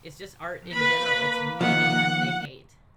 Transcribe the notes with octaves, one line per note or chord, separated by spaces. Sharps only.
A#3 B4 B5
D#3 F3 F#5